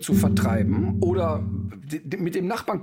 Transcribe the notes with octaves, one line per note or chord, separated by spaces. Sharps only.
F#2 A2 G3